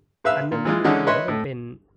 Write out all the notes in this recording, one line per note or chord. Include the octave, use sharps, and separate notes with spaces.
A#1 B4 E5 F5 E6
A#2
E3 G#3 F4
D3 E3 G#3 C#4 D#4
B4 C#5 D#5 E5 C6
A2 A3